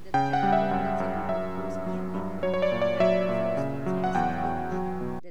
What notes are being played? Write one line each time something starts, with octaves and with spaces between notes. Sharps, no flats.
C#3 G5
F#5
G3
E5
F#2
F#2
F#3 E5
G2
F#3
G2
F#3 C#5
C#5
D5
A#2
D5
F#3 E5
A#2
C#3
F#3
F#5
E2 G5
E2
F#3
B2